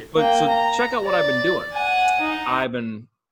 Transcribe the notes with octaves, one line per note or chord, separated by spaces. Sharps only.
A#3 G5
A#5
D5
F#5 G#5
D#4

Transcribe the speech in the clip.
So, but so check out what I've been doing. I've been,